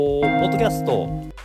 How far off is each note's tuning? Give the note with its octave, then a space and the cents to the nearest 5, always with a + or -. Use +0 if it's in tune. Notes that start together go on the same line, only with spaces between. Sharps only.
D#3 +0 C4 +5 F5 +0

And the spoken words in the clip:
ポッドキャスト